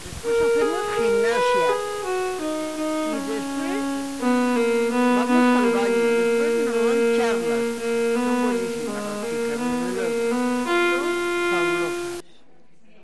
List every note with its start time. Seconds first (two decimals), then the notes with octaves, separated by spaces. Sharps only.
0.25 A#4
0.61 G#4
0.96 A#4
1.33 B4
1.69 G#4
2.05 F#4
2.40 D#4
2.77 D#4
3.13 C#4
4.21 B3
4.56 A#3
4.91 B3
5.28 B3
5.63 A#3
6.71 A#3
7.43 A#3
7.79 A#3
8.15 B3
8.51 A#3
8.87 G#3
9.23 A#3
9.58 B3
9.95 A#3
10.31 B3
10.67 F4
11.02 F4